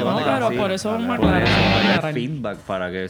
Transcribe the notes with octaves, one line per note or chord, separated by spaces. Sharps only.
D#2 F3 D4
G#1
G2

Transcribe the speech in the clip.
el mundo vamos pero a por eso vamos a aclarar, pero es feedback para que